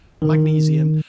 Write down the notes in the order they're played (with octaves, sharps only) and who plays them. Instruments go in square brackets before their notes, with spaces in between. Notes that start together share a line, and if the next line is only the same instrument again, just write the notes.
[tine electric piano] D#3